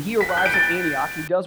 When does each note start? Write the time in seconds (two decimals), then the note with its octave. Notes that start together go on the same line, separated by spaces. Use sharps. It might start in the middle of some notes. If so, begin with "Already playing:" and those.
0.21 B6
0.29 F#6
0.37 G6
0.46 D7
0.54 A6